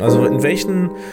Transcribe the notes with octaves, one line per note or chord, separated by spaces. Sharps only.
G3 G#3 D#4 B4 C5 D#5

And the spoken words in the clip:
Also in welchen